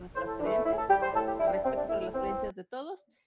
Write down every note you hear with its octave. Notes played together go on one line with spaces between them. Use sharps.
A2 C5
A4
E3 A3 D4
E4
A2 E4
A4
G3 G4
C5
A2 A4
G4
G3 E4
C4
D4
C3 C4
D4
A3 E4
E4
E2 C4